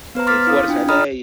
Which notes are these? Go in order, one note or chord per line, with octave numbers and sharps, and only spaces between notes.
B3 B4 C5 A#5
C6 D6 F6 A6 B6
E4 F5 D#6
D4 F4 G5
D#5 A#5 B5 D#6 F6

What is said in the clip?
eh, fuerzas de ley